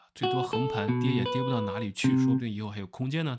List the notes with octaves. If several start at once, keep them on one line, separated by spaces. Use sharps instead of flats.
F#4
A4
B2
B4
C3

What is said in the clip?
最多横盘跌也跌不到哪里去，说不定以后还有空间呢。